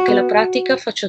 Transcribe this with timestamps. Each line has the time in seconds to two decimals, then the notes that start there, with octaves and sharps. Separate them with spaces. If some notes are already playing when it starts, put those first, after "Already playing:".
Already playing: F#4
0.08 B3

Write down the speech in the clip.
che la pratica faccia